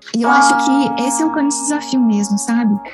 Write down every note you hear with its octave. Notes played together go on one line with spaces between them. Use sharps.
A#3 C#4